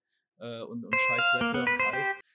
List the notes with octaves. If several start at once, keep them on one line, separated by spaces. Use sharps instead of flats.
C5
F5
A#3
B3
B4
C5
G4